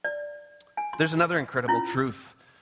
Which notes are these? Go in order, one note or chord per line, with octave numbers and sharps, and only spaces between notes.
D5
G#5
C6
C#4 E4 F4 C#5